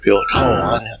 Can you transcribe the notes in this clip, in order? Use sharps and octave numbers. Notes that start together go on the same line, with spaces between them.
E6
F6
E1 E2 C3 F3 G6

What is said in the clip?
people are like, "Oh, I know,